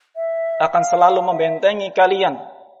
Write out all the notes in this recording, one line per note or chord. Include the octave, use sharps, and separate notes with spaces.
E5
F5
E5